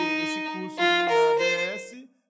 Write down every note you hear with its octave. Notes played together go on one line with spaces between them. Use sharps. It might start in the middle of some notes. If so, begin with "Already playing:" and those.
Already playing: D#4
F4
A#4
C5